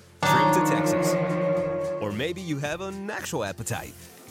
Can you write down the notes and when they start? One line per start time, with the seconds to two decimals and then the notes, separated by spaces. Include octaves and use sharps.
0.23 D#3 F3 F#3 D4 D#4 C#5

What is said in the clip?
trip to Texas. Or maybe you have an actual appetite.